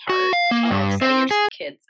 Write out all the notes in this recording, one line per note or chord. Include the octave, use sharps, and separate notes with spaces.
F#4
F5
A#3
G2
C4
G#4